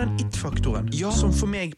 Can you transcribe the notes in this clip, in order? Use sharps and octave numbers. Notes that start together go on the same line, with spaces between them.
G#2
F2 G#2
F#1
A2 A#3
D#1 C#2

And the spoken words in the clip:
den it-faktoren, Ja. som for meg